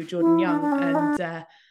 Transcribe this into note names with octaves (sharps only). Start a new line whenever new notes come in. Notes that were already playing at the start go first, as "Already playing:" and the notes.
E4
D4
D4
C#4
D#4
D4